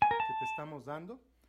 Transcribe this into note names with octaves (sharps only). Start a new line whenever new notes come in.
G#5
A#4
A5